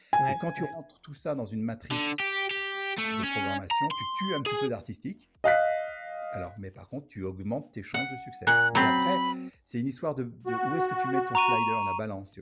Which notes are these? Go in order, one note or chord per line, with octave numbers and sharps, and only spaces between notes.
G#5
D3
G4
G4
A3
C#4
A#5
C6
G#4
D#5 F5 F#6 B6
F#5
A#2 F#6
F#3 C4 B5
F#4
A#5 C#6 D#7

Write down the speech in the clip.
Ouais, Et quand tu ouais. rentres tout ça dans une matrice de programmation, tu tues un petit peu d'artistique. Alors, mais par contre, tu augmentes tes chances de succès. Mais après, c'est une histoire de, de où est-ce que tu mets ton slider, la balance, tu